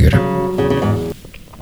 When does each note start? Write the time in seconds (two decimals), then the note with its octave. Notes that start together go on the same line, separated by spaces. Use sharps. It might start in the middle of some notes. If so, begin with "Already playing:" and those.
Already playing: G3
0.13 C#3 F#3
0.35 F#3
0.58 E2 C#3
0.70 C#3
0.81 E2 G#2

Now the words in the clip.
görə.